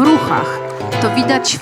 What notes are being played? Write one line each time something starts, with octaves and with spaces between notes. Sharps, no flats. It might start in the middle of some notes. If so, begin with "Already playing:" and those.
B2 A3 E4 B4
C3
C3 E3
C3
G#2
A2 E3 B3 F4 G#4
B2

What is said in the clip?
ruchach. To widać